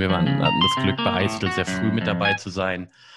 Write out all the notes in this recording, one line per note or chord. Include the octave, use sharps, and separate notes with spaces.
F3
C#3
A#5
C6
C3
A#3
A2
F#4
F#2
F2
G#5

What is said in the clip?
Wir waren, hatten das Glück, bei Eisettel sehr früh mit dabei zu sein